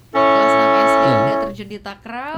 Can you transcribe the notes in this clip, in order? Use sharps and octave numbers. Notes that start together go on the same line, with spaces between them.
C#4 E4 A4 C#5